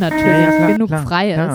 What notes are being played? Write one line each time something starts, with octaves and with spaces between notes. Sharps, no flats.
D#4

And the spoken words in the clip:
natürlich ja, ja, klar, genug klar, frei klar, ist.